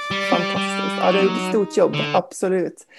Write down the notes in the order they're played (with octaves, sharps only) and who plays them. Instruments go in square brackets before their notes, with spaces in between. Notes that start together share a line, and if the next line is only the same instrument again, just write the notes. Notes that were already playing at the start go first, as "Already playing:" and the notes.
Already playing: [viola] D5
[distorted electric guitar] G3
G3
[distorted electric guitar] F#3 [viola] D#4
[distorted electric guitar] D3